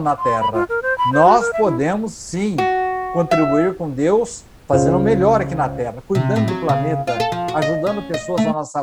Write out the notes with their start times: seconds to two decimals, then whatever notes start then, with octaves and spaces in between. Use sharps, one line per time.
0.19 C6
0.41 B5
0.53 F4
0.69 A#4
0.83 C5
0.98 B5
1.13 C5
1.25 F#4
1.40 A#4
1.53 E5
1.65 E4
2.58 F#4
3.31 E5
4.73 C#2 C#3 F4 C5 C#5 F5
6.15 C3
6.36 A2
6.48 F#3
6.69 C#3
7.07 F4
7.20 A4
7.32 F3
7.48 F#4
7.62 D#5
7.86 C#4
8.14 D#5
8.38 A3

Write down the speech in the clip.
na Terra. Nós podemos sim contribuir com Deus, fazendo melhor aqui na Terra, cuidando do planeta, ajudando pessoas à nossa